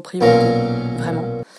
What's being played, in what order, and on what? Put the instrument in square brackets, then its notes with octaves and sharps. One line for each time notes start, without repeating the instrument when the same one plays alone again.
[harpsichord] B1 A#2 A#3 C#4 F4 A#5